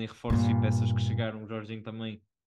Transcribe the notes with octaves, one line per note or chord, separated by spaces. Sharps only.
G2 A#2